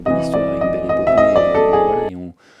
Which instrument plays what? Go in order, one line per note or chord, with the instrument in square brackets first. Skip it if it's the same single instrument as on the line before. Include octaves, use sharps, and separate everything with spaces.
[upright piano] C3 E3 D#5
D5
D#5
D#5
E5
D#5
D5
A4
G#4